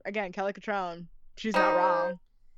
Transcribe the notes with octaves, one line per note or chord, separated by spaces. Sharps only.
G3 D#4 C5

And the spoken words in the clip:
Again, Kelly Cutrone, she's not wrong.